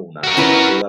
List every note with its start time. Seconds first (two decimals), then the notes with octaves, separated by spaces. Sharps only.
0.24 F#4 A#4
0.37 C#4 E4 B4